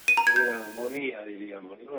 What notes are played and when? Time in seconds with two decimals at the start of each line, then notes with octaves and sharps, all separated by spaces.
0.08 D#7
0.17 A#5
0.27 G#6
0.36 G6